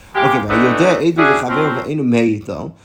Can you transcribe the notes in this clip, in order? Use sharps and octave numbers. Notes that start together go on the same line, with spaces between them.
G#3 A#3 G4
E3 A3 B3 D4 D#4
C#4 D4 E4 F#4 G#4
F3 F#3 C4